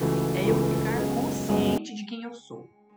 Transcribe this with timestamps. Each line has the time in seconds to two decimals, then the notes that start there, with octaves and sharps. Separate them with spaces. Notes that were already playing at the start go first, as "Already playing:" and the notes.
Already playing: C#2 C#3 E3 A3 F#4
0.44 C#2 C#3 E3 A3 G#4
0.71 A4
0.97 F#2 C#3 G#3 B3 G#4
1.49 F#2 C#3 G#3 B3 G#4